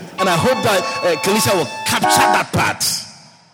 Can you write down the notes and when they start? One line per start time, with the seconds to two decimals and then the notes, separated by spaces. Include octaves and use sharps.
0.19 A5 C#6
2.04 D#4 F#4 F#5 G#5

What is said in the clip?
And I hope that uh, Kalisha will capture that part.